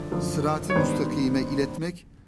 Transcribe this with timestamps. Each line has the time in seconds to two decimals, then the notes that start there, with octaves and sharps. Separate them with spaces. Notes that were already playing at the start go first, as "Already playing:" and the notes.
Already playing: F#2 D3 F3 D5
0.11 F#2 D3 F3
0.70 C#5
0.76 G#2 D#3 G3 B3 D4 C5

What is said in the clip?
sıratı mustakime iletmek,